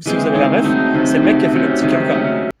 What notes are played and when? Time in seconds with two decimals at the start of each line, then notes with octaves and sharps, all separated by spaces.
0.06 E3 G#3 C4
0.34 D#3 G#3 C4
0.64 F#3 A3 C4 D#4
0.93 C3 D#3 A3 C4
1.23 D#3 A3 C4 F#4
1.52 C3 F#3 A3 C#4
1.81 C3 D#3 G#3
2.11 F#3 A3 C#4